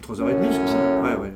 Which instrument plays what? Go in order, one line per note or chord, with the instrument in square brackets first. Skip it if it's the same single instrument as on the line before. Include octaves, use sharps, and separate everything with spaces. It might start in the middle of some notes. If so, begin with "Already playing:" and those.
[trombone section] F#2 A2 [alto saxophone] C#4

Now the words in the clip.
3 heures et demie. Plus que ça. hein. Ouais, ouais,